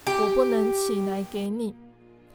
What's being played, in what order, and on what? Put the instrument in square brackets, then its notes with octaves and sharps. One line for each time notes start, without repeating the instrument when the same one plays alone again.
[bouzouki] G4